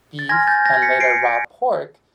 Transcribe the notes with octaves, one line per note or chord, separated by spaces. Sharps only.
A6
G#5 C6 F6 G#6 A#6
G6 A6
G#6 A#6
B6 C#7
C7 D7